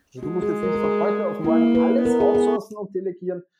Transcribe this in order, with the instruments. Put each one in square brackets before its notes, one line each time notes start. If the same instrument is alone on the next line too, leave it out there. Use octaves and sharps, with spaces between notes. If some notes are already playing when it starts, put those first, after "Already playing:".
[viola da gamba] G#3 [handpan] F#4
[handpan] G#4
A#4
A#4
G#4
[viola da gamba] A#3 [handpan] E4
[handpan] B4
[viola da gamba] B3 [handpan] A#4
[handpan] G#4
G#4